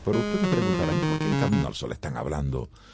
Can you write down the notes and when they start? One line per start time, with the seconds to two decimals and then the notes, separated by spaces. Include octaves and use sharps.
0.13 G#3
0.44 F#3
0.52 F3
0.61 F#3
0.73 F3
0.82 D#3
0.92 F3
1.03 D#3
1.21 D#3
1.32 C#3
1.51 C#3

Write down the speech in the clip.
Pero ustedes preguntarán, ¿y por qué en Camino al Sol están hablando